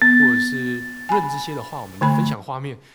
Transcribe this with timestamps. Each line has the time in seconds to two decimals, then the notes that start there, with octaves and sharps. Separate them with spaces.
0.02 B3 A6
1.09 G#5 B5
2.01 D3 A3 B5